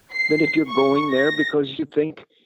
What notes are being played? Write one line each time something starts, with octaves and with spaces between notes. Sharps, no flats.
C7
C#6
A#6